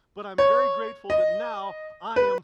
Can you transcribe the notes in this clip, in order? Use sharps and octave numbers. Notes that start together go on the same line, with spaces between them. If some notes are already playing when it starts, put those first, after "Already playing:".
C#5
D#5
B4